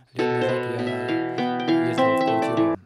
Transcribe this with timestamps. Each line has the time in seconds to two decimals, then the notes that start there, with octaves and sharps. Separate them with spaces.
0.19 B2 A4
0.41 C5
0.49 B3
0.79 B2
0.87 E5
1.08 E3 F5
1.38 B3 G5
1.60 G5
1.68 E3 F5
1.98 C4 E5
2.21 E5
2.27 A3
2.42 D5
2.57 E3